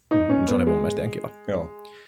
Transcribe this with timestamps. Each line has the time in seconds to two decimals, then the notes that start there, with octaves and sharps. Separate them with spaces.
0.11 D#4
0.29 C#4
0.48 B3
0.67 G#3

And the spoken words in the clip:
Mm-hmm. Se oli mun mielestä ihan kiva. Joo.